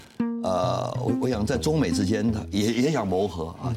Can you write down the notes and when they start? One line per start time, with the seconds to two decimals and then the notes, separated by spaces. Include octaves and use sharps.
0.20 A#3
0.63 B2
0.95 B2
1.09 C4
1.33 D#2
1.54 D#2
1.92 C4
2.28 E2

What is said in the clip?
呃，我我想在中美之间，他也也想磨合啊。